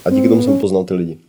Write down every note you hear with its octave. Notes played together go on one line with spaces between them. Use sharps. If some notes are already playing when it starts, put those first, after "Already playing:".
C4
B3
C#4